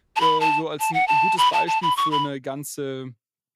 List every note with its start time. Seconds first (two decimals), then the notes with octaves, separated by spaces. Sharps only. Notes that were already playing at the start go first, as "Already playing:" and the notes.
0.16 A5
0.21 B5
0.40 A5
0.80 A5
0.93 F#5
1.08 A5
1.38 B5
1.53 A5
1.67 A5
1.82 B5
1.97 C#6
2.11 B5